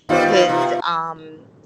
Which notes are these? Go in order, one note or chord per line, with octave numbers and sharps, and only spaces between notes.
D#3 G3 B3 F4 C5
B2
C3